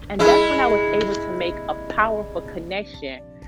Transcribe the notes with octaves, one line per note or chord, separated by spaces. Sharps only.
G#3 E4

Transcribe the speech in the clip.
And that's when I was able to make a powerful connection